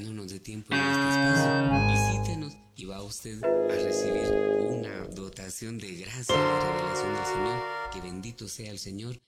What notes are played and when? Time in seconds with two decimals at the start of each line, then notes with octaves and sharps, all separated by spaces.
0.73 C#3 G6
1.31 D#3
1.70 G#1 G#5
3.43 G#1 F4 G#4 B4 E5
6.29 D3 F#4 A#4 C5 D5 F5 G7